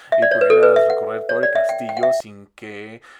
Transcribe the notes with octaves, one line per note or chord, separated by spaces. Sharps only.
E5
D5
C#5
B4
A4
B4
E5
F#5
C#5
D5
E5
G5
G5
F#5
E5